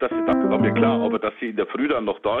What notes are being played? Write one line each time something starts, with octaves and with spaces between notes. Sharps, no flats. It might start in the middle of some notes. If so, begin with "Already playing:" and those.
E4
C4
G3
A2
A#3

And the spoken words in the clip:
dass sie da war mir klar, aber dass sie in der Früh dann noch da